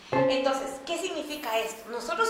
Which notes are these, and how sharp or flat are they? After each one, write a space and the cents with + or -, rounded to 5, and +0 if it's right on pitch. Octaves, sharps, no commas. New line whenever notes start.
C#4 +0 C5 +0 A5 -10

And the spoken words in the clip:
Entonces, ¿qué significa esto? Nosotros